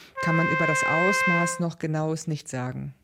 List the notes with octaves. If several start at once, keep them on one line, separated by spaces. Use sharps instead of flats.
C5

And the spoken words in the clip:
kann man über das Ausmaß noch genaues nicht sagen.